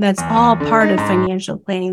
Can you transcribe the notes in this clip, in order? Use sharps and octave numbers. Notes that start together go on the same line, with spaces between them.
E2
E2
D3
D#4
G#2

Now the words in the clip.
That's all part of financial planning.